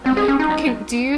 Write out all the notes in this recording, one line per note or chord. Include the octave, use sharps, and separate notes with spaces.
C4
G#4
C#4
D#4